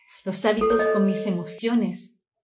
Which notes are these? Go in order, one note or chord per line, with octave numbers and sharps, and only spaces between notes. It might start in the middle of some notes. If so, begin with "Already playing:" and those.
A4
C#5
D#5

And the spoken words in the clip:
los hábitos con mis emociones,